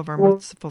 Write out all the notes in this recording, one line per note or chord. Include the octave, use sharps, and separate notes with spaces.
G3